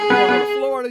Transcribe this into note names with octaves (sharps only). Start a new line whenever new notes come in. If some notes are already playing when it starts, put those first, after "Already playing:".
Already playing: G#4
B3
B3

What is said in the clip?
You want to go to Florida?